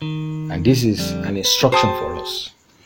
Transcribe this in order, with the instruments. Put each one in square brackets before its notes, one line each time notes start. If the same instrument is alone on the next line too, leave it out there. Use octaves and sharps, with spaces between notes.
[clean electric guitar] D#3
F2 D3 G3
B4
[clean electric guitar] F#4 G#4 G5 [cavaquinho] C5 A5 D#6